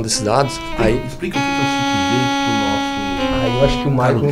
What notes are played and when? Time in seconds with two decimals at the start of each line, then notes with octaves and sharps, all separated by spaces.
0.12 C4
0.42 E4
0.72 D#4
1.33 C#4
3.16 C4
3.47 B3